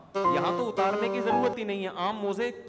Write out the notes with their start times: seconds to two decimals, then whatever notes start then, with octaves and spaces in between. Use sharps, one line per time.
0.15 G3
0.24 F3 C6
0.77 G3
0.90 G#3
1.05 G3
1.30 G#5